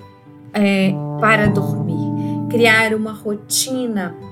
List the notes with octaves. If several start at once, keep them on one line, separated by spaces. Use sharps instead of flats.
D3
A#2 D#3 G#3
D4